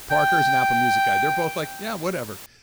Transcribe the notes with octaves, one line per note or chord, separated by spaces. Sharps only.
G5